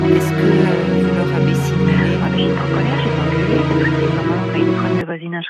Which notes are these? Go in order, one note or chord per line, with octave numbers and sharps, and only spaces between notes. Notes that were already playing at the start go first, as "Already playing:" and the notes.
Already playing: F#2 D#3 F#3 E4 F#4
A#4
E2 C#3 F#3
E2 C#3 E3 E4
D#4
E4
A#2 F#3 E4
F#4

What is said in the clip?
Est-ce que euh, vous leur avez signalé? Ah ben, colère, j'ai engueulé parce que c'est normalement quand il y a des problèmes de voisinage